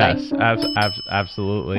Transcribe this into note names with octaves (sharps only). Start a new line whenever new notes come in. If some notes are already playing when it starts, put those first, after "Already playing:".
C4 D4
C#4 D#4
D4 E4